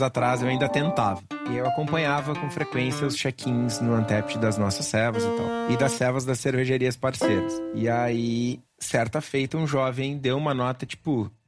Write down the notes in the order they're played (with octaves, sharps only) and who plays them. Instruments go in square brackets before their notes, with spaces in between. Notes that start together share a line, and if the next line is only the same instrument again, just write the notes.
[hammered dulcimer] G#2 B2 D#3
A2 C4 D4 E5
A3 D4 G4
D6
[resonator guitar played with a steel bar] D4
B3
F5
D3
C3
F3
G4
D#3
D3
[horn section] C#3 D4
A#3
[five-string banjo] C4 E4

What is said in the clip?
atrás eu ainda tentava. E eu acompanhava com frequência os check-ins no Antept das nossas servas e tal. E das servas das cervejarias parceiras. E aí, certa feita, um jovem deu uma nota tipo